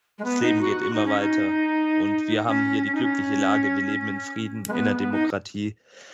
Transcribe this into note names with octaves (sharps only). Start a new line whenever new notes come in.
G#3
B3
D#4
F#4
F#4
D#4
C#4
D#4
C#4
C#4
D#4
C#4
G#3
B3
B3
D#4